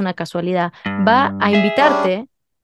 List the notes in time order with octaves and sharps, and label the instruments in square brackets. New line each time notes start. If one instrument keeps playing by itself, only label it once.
[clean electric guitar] G2
G#4 E5
[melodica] G3 C#4 D4